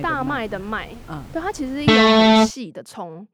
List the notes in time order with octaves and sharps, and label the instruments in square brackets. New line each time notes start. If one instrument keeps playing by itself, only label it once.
[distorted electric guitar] A3